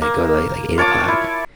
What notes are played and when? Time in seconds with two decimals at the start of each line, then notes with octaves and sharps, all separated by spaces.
0.02 A#3
0.78 F4 C#5 A5 D6
1.08 E4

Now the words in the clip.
I go to like, like eight o'clock.